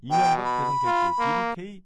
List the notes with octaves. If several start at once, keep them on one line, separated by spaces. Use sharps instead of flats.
B2 G5
B5
F4
A#3